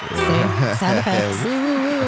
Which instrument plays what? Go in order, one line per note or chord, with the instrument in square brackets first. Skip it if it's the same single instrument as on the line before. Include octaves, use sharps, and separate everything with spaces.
[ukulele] G4
F#4
E4